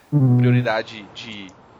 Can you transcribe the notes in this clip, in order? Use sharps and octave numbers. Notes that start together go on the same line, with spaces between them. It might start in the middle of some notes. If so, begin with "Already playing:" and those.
D3
C3
B2